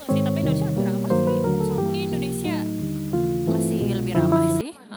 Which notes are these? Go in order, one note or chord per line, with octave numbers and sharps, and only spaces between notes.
G#2 D#3 G#3 C4 C#5
E2 C3 D#3 G3
B2 G3 A#3
G2 D#3 F#3 A#3 C5
B4
D#2 D3 F#3 A3 A#4
A4
G2 E3 G3 A#3 G4
C#2 C3 F3 A#3
A2 F#3 A3 D#4
D#2 D3 G3
D#2 C#3 E3 A3 F4
G2 E3 A3 C4
C2 B2 G#3
F#2 D3 F3 E4
E4